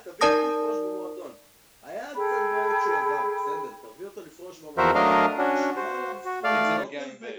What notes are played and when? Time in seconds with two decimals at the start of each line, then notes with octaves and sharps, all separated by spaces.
0.21 D#4 A#4 D5 A5 D#6 A#6
2.16 G#4 A4 G5 B5
4.78 E2 F3 F#4 A#4 C5 E5
4.95 F#3 A3 D4 A#4 D#5 F5
5.38 C#4 D4 F#4
5.76 F#4 C5
6.25 F#4
6.44 A3 D5 F5